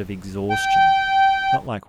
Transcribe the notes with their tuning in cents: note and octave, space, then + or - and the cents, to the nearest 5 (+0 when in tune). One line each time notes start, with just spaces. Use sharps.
G5 -15